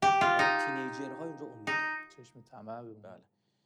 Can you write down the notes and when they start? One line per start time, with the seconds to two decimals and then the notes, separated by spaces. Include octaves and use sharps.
0.02 G4
0.21 F4
0.39 D#4
1.67 D#4